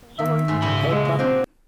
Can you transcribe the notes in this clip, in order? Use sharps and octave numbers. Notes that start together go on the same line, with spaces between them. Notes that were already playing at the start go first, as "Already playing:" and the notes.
D#3 E5
G#2 A3 C6
A#2 C#3 G3 A4 B5
G#3
A#3
C4 D4 F4 F#4